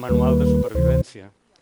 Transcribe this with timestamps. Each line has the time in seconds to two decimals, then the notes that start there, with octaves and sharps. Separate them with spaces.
0.09 D#2 D#3 G3 A#3 B4
0.75 D2 C3 E3 C5